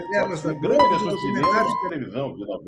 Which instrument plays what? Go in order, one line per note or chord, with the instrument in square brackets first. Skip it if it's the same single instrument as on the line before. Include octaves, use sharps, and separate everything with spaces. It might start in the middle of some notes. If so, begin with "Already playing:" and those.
Already playing: [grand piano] A#5
B5
C6